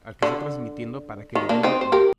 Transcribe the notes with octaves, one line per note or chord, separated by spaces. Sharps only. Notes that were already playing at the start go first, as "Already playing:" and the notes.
D3
D#3
A#3 D4
C4 D#4
C5
G4 A#4